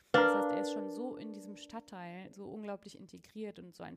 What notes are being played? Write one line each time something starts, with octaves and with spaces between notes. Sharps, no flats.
D4 A#4 B4 F5